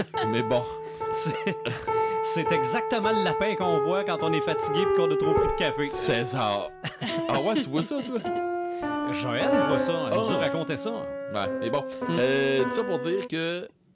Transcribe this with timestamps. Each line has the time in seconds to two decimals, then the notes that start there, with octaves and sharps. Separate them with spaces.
0.14 A4
1.00 A4
1.87 A4
2.46 A4
3.03 A4
3.61 G#4
4.19 G#4
4.48 A4
4.63 G#4
4.77 G4
5.23 G#4
5.35 A4
5.93 F#4
7.09 E4
8.24 F4
8.82 D4
9.40 C#4
9.53 D4
9.61 C#4
9.70 C4
10.28 C#4
11.44 C4
12.01 B3
12.59 B3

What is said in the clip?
Mais bon, C'est- exactement le lapin qu'on voit quand on est fatigué et qu'on a trop pris de café. c'est ça. Ah ouais, tu vois ça, toi? Joël voit ça. Elle nous a Oh. raconté ça. Ouais, mais bon. Euh, tout ça pour dire que